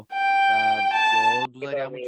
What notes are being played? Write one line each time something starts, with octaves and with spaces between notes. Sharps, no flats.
G5
A5